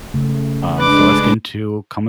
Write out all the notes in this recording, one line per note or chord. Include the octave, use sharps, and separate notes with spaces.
C#3 A3
G#3 D4 B4 D6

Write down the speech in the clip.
Um, so let's get into